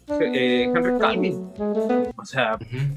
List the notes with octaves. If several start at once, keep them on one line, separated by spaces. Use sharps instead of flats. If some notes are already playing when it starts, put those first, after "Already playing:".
D4
B3
A3
F#3
G#3
A3
B3